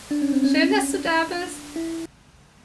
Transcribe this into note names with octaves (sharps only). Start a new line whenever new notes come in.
D4
C#4
C4
C#4
D4
E4